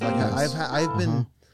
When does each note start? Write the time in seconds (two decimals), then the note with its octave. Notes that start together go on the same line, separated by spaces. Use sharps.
0.01 A#3 C4 G4
0.71 E3 A4 F5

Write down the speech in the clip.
Like Yes. I, I've ha- I've been Uh-huh.